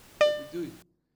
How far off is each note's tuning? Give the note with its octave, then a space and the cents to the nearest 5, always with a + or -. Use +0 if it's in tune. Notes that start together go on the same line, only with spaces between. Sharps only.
D5 +30